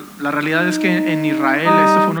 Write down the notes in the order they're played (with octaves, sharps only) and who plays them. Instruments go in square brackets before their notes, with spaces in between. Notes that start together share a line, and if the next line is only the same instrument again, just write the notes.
[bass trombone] D#4
[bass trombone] G3 [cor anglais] D#4